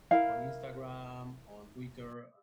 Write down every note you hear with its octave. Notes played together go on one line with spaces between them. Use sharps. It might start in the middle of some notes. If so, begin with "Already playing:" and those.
E4 A#4 F5